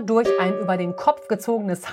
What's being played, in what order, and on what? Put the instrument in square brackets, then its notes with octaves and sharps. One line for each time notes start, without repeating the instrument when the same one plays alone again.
[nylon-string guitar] G4 C#5 D#5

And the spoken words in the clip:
durch ein über den Kopf gezogenes